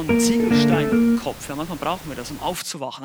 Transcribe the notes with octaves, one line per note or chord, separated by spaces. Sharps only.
A#3 A#4
A4
D3 A3 A#3 D4 A#4
A3 A4
A#3 A#4